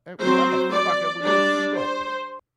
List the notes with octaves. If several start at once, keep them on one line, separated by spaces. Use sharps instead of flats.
F#3 C4 C5
D5
G3 D4 D5
C5